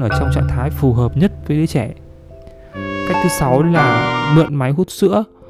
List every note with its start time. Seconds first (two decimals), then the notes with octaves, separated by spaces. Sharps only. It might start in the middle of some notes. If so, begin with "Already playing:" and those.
0.10 D#2 C#3 G5 F6
2.75 G2 C#5
3.14 A5
3.45 E3
3.75 B2 D4 A#4 F#5 C6 D6